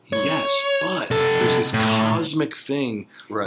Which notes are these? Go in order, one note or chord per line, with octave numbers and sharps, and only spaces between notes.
C#5
C3 A4
A2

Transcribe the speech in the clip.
Hmm. Yes, but there's Hmm. this cosmic thing Right.